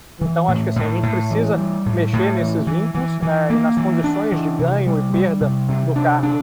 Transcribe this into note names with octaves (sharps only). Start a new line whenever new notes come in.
E3
A2
A2
A2
E3
G3
A2
A2
E3
E3
E3
E3
A#3
E3
D4
E3
C3
G3
G3
C3
C3
D4
D4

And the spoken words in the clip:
Então, acho que assim, a gente precisa mexer nesses vínculos né, e nas condições de ganho e perda do cargo